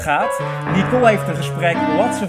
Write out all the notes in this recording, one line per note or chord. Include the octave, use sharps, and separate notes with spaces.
C5 C#5 B5
D3
G1 C#2
C#3 D#6
G2 C3 D4 D#4 A5